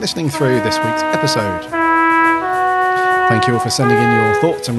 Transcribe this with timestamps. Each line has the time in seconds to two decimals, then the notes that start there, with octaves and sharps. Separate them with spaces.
0.35 D#4
1.73 E4
2.43 F#4
3.82 G#4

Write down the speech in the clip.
listening through this week's episode. Thank you all for sending in your thoughts and